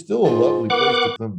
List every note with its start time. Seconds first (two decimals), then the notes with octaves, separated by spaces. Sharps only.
0.25 G#2 F4
0.70 B3 A#4 F#5 D6